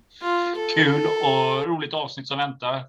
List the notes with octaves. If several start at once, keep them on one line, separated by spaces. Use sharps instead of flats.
F4
A4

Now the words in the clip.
Kul och roligt avsnitt som väntar.